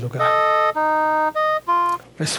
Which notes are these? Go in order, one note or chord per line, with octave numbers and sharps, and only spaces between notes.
A4 D#5
D#4
D#5
F4